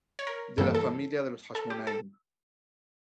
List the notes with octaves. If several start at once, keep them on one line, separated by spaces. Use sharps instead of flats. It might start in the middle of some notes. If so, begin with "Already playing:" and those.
C#5
A#4
G2 E3 G3 A#3 A4
A4
A4
G4
A4